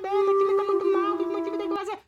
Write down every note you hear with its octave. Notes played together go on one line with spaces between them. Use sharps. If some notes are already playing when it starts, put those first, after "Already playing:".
G4
F4
F4
F4
E4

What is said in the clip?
bem, meu time tá muito mal. O que meu time tem que fazer?